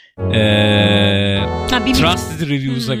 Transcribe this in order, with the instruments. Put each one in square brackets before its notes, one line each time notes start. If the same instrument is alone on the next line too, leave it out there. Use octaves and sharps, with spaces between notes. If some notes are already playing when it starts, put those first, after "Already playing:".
[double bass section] F#2 [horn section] A2 G#3 C#4
[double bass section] F#2
[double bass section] E2 [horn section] G#3 B3 F#4 A4
[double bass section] E2 G#2